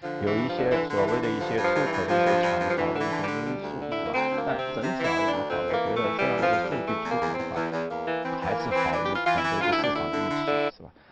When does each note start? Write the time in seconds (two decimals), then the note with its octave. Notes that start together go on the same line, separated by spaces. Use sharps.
0.03 D3 F3
0.20 G2
0.26 E3
0.37 G2
0.49 F3
0.55 D3
0.71 D3 E3
0.89 D3
0.96 E3
1.06 D3
1.23 D3
1.40 G2 F3
1.58 G2
1.64 F3
1.75 G2
1.86 E3
1.91 G2
2.08 G2 F3
2.25 G2
2.43 G2
2.59 G2
2.69 F3
2.76 D2 E3
2.93 D3
3.00 E3
3.11 D3
3.23 D3 G3
3.45 D2 G3
3.62 D2
3.80 D3
3.91 D2 E4
4.04 A#3
4.14 D2 C4
4.30 D2
4.37 A#3
4.48 C3
4.59 C4
4.65 D2
4.82 C3
4.99 E3
5.04 E4
5.16 E3
5.27 D4
5.33 D2
5.50 F2 C4
5.68 E3 A#3
5.84 F2
5.96 A3
6.01 E3
6.18 E3 G3
6.36 F2
6.42 F3
6.52 F2
6.64 G3
6.71 E3
6.87 E2 A3
7.04 E2
7.10 A#3
7.21 E2
7.33 E2 C4
7.55 E2
7.72 E2
7.90 E2 A#3
8.06 E3
8.24 E3 C4
8.40 E3
8.47 A#3
8.58 E3
8.70 C4
8.75 E3
8.92 E3 D4
9.06 E3 G4
9.15 F4
9.26 E3 F4
9.38 E4
9.44 E3
9.61 D2 F4
9.73 D2 E4
9.83 D4
9.95 D3 E4
10.12 D3
10.29 D3
10.46 D3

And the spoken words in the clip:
有一些所谓的一些出口的一些抢跑的一些因素，是吧？但整体而言的话，我觉得这样的一个数据出台的话，还是好于整个一个市场的预期，是吧？